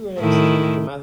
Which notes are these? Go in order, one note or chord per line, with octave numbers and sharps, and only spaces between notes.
A2 D#3 E4